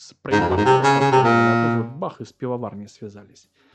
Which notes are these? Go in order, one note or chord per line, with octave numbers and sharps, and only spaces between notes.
G#2
F2
F#2
G#2
C3
C#3
C#3
C3
A#2